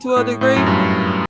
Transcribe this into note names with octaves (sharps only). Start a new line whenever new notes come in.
A2
A2
F#2
G2